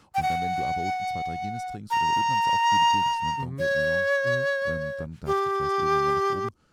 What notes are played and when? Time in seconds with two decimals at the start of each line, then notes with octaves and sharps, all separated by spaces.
0.15 G5
0.23 F#5
1.91 A#5
3.59 C#5
5.27 G4